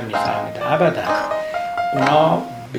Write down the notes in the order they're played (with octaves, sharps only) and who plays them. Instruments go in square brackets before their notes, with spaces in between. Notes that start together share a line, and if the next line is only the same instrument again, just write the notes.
[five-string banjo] G#3 C4 D#4 [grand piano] F5
[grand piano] D#5
D5
D#5
[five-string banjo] G#3 C4 D#4 [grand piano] D5
[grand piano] D#5
F5
F5
D#5
[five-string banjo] G#3 C4 D#4 [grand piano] F5